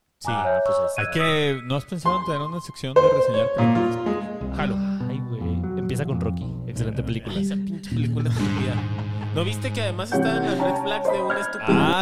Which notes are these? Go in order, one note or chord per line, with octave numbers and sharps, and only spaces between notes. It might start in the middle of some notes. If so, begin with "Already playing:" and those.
G#5 A#5 D6 F#6
C#5 E5 G6
C#5 C#6 E6
D#5
E6 F#6 G#6 D#7
D#6 E6 B6 C#7 D#7
C6
C5
C#5
A#2
F4
G#3
C2
G3
B2
F2
F#3
A1
F2
B1
B1
C2
G3
D#2 A#2 C#4
D#1 G#2 G3 D4
C3 E3 C#4 F#5 G6
C#4 G5 A5 A#5
C5 D#5 B5
F6 G#6
G#2 C3 E3 G4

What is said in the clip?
Sí. Ah, pues ahí está. Hay que... ¿No has pensado en tener una sección de reseñar películas, Pach? Jalo. Ay, güey. Empieza con Rocky. Excelente película. Esa pinche película estúpida. ¿No viste que además estaba en las red flags de una estúpida?